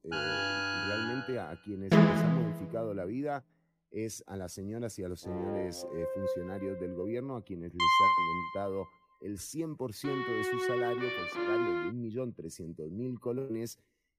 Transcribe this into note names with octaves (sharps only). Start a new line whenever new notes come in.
G2 G#5 F6 F#6
E3 G#3
F2
C5
C6
F#4
D5
F4